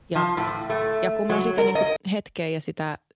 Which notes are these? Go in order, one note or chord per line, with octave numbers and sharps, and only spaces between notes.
F3
A2
A3
F#3
A#4
D#5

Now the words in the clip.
Ja, ja kun mä sitä niin kuin hetkeä ja sitä,